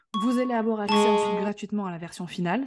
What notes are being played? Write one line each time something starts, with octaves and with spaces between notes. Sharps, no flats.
C#6
G#3 A5 C#6